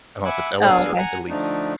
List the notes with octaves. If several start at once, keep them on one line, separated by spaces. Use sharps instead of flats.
E5 F#5 G#5 B5 D6 E6
B3 D4 A4 F5 G#5
F#5 G#5 A#5
D3 F3 A3 D4 D#4